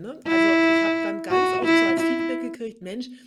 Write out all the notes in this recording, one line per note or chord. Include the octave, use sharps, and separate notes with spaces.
E4
F#4
E4
E4